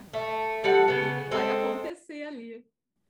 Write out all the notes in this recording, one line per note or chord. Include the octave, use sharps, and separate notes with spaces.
A3
G3 A4 F#5
C#3 B3
G#3 C4 A4